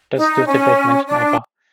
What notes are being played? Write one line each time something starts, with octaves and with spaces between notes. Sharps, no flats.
D#4
C#4
D4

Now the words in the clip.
Das dürfte vielleicht manchen einfach